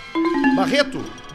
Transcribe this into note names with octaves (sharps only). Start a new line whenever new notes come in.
E4
F4
C#4
C4